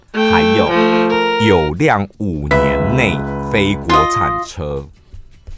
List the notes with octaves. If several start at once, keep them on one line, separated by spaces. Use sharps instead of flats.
A3 G5
F3 A3
A#4
C#2 B4 E5 B6
F4 D#5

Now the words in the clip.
还有有辆五年内非国产车。